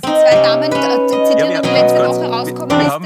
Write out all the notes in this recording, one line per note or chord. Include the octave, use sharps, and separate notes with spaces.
C4 D#4
C3 C#4
C#4 B4
D#5
B2 F#3 D#5 G#5
E2 C4 D4